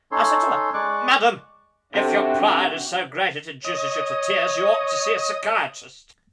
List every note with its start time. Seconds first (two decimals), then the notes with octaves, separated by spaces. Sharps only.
0.12 C#4 D#4 A4 C#5 C6
0.74 G#3 D5 C#6 D6 F#6
1.95 C3 D4 F#4 G4 A4 C5 G5
3.65 C#5 D#5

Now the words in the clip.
I said to her, Madam, if your pride is so great it induces you to tears, you ought to see a psychiatrist.